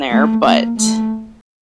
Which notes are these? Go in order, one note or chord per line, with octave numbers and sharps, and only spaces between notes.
A3
A#3
A3